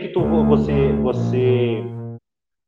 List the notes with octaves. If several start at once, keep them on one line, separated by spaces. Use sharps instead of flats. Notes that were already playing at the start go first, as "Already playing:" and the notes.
D2
D2
A#1
A#2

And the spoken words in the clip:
que tu, você, você